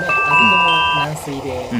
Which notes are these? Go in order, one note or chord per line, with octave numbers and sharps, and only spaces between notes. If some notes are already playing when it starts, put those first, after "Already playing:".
Already playing: G6
D6 E7
B5 E7
F7
B5
G7
G6